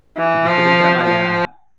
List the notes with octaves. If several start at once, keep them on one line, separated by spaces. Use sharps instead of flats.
E3
F3
F3